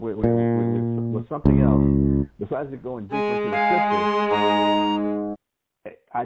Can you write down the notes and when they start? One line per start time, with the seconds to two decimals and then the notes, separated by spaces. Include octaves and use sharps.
0.24 A#2
1.45 C#2
3.12 G#3 G#5
3.52 F5 G#5
3.90 C6
4.31 G#2 A#5